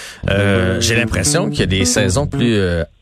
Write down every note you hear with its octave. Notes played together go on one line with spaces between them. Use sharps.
E1
G2
A#2
A2
E2
D3
G1
B3
B2
F1
C#3